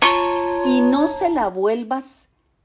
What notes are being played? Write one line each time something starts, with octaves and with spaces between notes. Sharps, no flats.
F4 C#5 A5 A#5 C#6